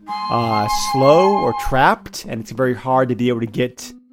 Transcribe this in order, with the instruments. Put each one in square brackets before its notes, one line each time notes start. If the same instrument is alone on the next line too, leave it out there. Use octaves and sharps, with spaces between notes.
[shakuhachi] G#5 [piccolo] C6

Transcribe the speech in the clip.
uh, slow or trapped, and it's very hard to be able to get